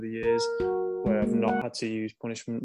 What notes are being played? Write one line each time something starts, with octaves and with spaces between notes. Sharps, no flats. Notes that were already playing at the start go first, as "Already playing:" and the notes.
A#4
F#4
G#3
A#3
F#5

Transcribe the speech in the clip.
the years where I've not had to use punishment.